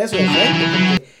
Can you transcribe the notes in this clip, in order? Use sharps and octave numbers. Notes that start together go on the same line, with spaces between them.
F#3
D3
E3
E3
F#3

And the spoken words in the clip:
eso de frente, porque